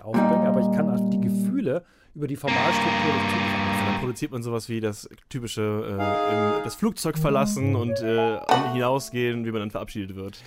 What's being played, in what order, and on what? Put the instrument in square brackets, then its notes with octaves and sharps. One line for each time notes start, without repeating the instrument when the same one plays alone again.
[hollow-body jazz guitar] A#2 G3 D#4
[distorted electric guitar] G2 A#3
[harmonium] D#4 G#4 F5
[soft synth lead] D#3
G#3
G#2
C#5
E5
G#5
[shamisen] A3 F#4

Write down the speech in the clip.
aufbringen, aber ich kann auf die Gefühle über die Formalstruktur nicht zugreifen. Ja, dann produziert man sowas wie das typische äh, im, das Flugzeug verlassen und, äh, und hinausgehen, wie man dann verabschiedet wird.